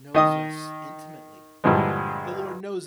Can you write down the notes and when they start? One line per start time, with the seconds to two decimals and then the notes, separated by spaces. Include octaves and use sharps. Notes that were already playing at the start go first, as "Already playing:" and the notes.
0.14 D#3 D#5 D#6
1.64 G2 A#2 D3 E3 F3 G#3